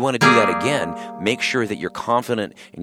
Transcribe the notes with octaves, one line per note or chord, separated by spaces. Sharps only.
G3 A#3 G#4